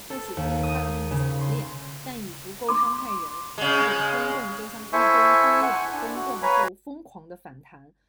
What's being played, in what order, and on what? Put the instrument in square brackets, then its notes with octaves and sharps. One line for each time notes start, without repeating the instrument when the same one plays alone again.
[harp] A4
D#2
D#6
C#3
C6
[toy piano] C6 D6
[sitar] C#3 G#3
[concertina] E4 A4 C5 E5 G#5 C#6
F#5 G#5
D4
F#4
B4 C#5 F5 G#5 A#5 B5